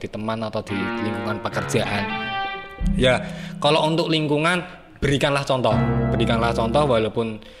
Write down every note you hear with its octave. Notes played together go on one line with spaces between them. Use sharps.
A#2
C#2
A3
G4
E3 G3
C2 A#2 E5